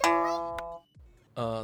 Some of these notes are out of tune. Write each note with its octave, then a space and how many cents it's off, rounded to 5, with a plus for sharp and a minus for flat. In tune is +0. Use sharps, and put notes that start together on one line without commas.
E3 +40